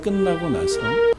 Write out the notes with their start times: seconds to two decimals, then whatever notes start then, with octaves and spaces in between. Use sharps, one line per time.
0.10 G4
0.77 A#4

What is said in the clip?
끝나고 나서